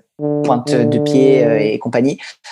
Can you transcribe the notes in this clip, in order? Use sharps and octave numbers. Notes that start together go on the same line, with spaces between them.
D3
D3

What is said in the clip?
pointe de pied et compagnie,